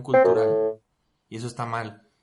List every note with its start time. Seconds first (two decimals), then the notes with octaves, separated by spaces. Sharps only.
0.13 C4
0.24 F#2
0.35 A2